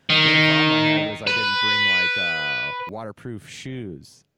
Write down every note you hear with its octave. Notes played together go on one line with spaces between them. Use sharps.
D#3
B4